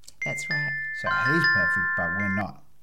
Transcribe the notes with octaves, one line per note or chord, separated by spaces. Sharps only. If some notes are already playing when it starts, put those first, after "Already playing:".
C7
A6
C6 F6 G6
A6
A6
C7